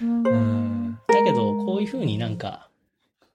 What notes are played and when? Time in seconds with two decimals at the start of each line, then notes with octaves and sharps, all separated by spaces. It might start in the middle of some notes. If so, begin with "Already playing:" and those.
Already playing: A#3
0.25 C5
1.09 G#3 A#4
1.94 F3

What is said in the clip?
うん。だけど、こういうふうになんか、